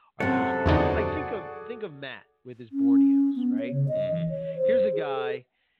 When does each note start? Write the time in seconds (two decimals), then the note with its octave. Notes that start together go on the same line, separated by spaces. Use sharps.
0.20 F#2 C3 A4 C#5 F#5
0.66 E2 D3 D#4 F#4 G#4 D5
2.72 C#4
3.36 B3
3.59 C#5
3.71 C#3
3.88 D#5
4.11 E3
4.29 C#5
4.56 C5
4.93 G#4
5.14 A4